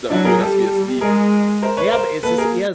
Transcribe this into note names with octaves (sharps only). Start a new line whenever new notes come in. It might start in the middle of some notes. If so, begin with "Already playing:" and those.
F#3 D4 E4
G#4 A#4
G3 G4 A4
G#3 G#4 A#4
A#4 C5
B4 C#5
A#4 C5
A#3 A4 B4
G#4 A#4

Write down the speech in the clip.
dafür, dass wir es lieben. Nee, aber es ist eher